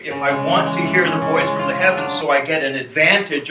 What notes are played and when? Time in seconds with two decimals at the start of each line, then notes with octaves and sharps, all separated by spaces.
0.11 C#3
0.29 G#3
0.48 E3
0.66 G#3
0.85 E3
1.03 C#4
1.22 C#3
1.41 G#3
1.59 F4
1.78 F#3
1.97 D4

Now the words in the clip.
If I want to hear the voice from the heavens so I get an advantage